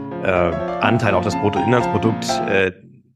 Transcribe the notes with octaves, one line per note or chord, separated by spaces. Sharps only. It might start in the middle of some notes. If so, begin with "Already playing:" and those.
Already playing: A2 C#3
F3
F3 C#5 E5
C#5 E5
F3
D5 F5
A#2 E5 G5
F3
C#3 F5 A5
C#3 G5 A#5
F3 F5 A5
A#2
F3 E5 G5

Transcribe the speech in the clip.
äh, Anteil, auch das Bruttoinlandsprodukt, äh,